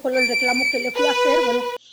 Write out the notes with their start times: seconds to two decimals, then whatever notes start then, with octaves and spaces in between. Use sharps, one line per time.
0.16 D7
0.97 B4